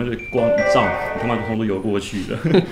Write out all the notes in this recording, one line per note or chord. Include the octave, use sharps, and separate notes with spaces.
D7
D4
C4 G4 D5 B6
F#3 D#4 F#4
A3
A#4 G5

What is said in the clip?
那个光一照，你他妈就通通游过去了，